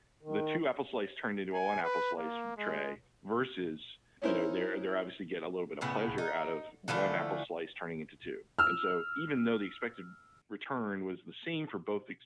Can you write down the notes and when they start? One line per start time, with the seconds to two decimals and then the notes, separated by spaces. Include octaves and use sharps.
0.23 D#3
1.53 G#5
1.83 B4
2.18 A#3
2.57 G#3
4.22 C#4 D#4 E4 A#4 C5
5.81 A2 C#3 B3
6.18 D#4
6.88 D3 E3 F3 A3
8.59 E6 F6